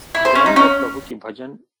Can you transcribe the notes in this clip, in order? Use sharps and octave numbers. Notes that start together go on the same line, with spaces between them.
E4
C5
C#4
D#4
C#4